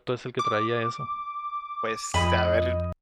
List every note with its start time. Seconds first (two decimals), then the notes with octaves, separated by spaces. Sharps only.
0.39 D6
2.14 F2 D#5 B5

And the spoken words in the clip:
Tú eres el que traía eso. Pues, a ver,